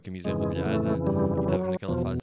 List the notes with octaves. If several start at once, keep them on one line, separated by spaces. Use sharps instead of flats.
F2 G#2 C#3 E3 G#3
A2 A3
G2 G3
G3
F#3
E2 B2 F3